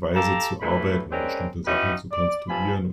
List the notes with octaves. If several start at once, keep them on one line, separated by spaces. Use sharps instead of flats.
G4 A4 F5 A5 A#5
G2 E3 F#3 A3 B5
G#3 C4 C#4 A#4 B4 D5
C#4 D#4 E4 F#4 G4 B4
D5
G2 C3 F4 G#5 A5 B5